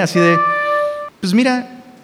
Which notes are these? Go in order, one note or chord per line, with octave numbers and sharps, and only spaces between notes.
D5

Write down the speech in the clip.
Así de, pues mira,